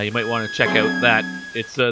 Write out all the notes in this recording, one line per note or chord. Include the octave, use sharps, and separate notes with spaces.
D#6 G#6
F#3 C4 D4 G#4 E5 C6